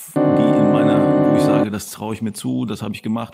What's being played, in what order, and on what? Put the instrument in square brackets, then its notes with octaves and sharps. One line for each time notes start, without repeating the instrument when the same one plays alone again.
[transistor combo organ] D3 D#3 C4 D4 F#4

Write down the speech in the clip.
die in meiner, wo ich sage, das traue ich mir zu, das habe ich gemacht,